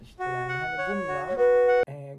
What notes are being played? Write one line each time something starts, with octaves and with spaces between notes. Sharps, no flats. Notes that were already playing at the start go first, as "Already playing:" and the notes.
F#4
F#5
C#5
F#4
C#5
F#4 B4
F#5